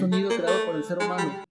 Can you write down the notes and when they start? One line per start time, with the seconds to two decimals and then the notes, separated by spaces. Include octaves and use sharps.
0.12 A3
0.30 A#3
0.47 A3
1.00 G#3
1.18 G3